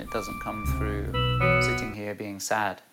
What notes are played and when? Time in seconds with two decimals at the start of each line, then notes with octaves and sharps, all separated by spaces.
0.08 D6
0.64 C#2 C3
1.14 B1 B4 E6
1.40 E3 B3 F#4 C#5